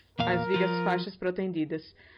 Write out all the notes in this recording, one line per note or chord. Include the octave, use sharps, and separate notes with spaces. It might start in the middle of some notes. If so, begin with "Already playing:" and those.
E2 A#2 A#4 F5
F3 F4